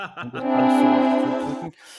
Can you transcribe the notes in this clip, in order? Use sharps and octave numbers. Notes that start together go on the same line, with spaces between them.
C4 D4 E4 G#4